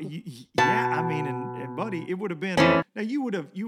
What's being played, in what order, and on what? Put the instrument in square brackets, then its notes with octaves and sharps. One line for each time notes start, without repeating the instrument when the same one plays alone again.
[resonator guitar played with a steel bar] B2 [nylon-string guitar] A5
[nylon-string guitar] F2 [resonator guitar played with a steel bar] E3 A3 C#4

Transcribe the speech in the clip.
yeah, I mean, and, and buddy, it would have been now you would have you